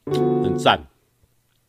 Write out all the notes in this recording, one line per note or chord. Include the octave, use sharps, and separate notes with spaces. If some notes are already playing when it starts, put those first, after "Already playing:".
D3 F3 B3 F#4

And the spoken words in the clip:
很赞。